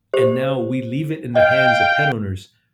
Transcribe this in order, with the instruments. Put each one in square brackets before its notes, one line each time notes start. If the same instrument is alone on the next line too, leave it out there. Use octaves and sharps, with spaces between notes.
[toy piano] G4 C5
[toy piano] D#5 [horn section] F5 G5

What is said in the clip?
and now we leave it in the hands of pet owners